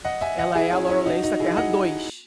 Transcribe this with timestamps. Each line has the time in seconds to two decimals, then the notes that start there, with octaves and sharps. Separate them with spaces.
0.05 D#5 F#5
0.21 E5 G#5
0.39 D#5 F#5
0.55 E4 G#4
0.72 C#4 E4
0.89 C#4 E4
1.06 D#4 F#4
1.23 D#4 F#4
1.40 E4 G#4
1.57 D#5 F#5